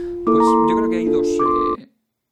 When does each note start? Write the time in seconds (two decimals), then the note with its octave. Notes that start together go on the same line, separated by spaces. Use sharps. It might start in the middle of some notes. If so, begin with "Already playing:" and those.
Already playing: F4
0.27 A#3 E4 A4 D6
0.40 A#5
0.47 C6
1.06 D4 F4 A4
1.39 D6
1.46 C6